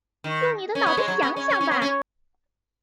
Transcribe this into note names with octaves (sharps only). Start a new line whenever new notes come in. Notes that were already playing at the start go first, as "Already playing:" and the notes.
D#3
C#4
B3
G#3
F#3
B3
C#4
C#4
C#4
B3
C#4